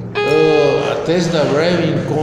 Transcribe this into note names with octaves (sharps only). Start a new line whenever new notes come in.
G#4